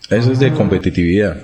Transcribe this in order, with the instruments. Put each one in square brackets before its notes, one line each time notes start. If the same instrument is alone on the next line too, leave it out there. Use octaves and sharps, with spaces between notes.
[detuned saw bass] A#2
C3
D#3
D3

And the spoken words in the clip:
Eso es de competitividad.